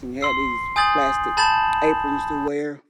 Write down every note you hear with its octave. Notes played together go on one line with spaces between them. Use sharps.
C6 E6 C7
G#5 D#6 G6 A6 F#7
A5 B5 G6 A6 E7 F#7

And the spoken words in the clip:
and had these plastic aprons to wear.